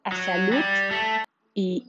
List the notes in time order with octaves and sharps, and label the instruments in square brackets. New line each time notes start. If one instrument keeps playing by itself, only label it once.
[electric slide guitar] F#3
G3
A3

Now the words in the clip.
a salud y,